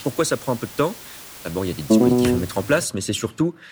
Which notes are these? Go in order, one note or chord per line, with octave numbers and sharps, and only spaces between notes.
A2
B2
B2